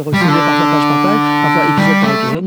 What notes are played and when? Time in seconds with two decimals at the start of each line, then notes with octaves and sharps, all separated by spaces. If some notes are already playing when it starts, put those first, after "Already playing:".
0.14 G3
0.21 F3
0.28 D3
1.78 G3
2.03 A3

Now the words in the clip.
receviez parfois page par page, parfois épisode par épisode, Mm.